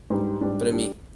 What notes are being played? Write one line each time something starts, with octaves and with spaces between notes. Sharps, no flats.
G#2 G3 D4
G#2 G3 D4
G3 D4